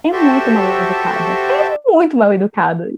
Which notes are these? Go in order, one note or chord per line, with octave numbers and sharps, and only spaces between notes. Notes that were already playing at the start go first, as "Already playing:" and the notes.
F#4 G4 A4 C5 E5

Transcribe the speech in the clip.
é muito mal educada. É muito mal educada.